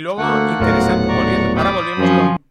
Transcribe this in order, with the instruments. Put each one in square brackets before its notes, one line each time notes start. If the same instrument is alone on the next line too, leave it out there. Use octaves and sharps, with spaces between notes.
[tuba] D2 [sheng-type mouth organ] A3 A#3 F#5
[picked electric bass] D#1 A2 [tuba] B1 [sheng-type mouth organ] F4 F#4 A#4 [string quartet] F#5
[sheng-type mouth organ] D5 A#5 C#6
[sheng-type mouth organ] C5 B5 D#6 [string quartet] D5
[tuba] F#2 [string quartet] F3 C4 C#4